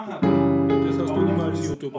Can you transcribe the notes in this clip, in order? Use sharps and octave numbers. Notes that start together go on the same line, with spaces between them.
F#2 C#3 E3 G3 G#4
G#4
G2 E3 G3